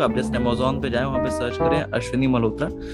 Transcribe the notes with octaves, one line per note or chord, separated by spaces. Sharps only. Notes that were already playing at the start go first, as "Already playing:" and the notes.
C#2 A3
D#4
C#2 E3 F3 D4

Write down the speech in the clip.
आप just Amazon पे जाएँ वहाँ पे search करें Ashwini Malhotra